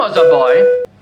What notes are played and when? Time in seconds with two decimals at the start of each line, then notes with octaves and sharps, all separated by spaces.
0.16 B4
0.47 B4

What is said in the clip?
az a baj,